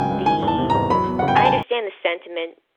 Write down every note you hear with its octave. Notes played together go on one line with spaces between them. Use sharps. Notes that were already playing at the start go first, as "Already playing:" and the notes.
Already playing: C#2 C#3 F#3 G5 G#5
C#2
D#3 G#5
E2
A5
C3
A#5
E2
F#3 B5
B3
C#3 F#5
G5
G#5
A5